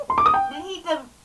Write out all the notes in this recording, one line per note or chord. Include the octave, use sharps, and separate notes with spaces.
C6
D6
D#6
G5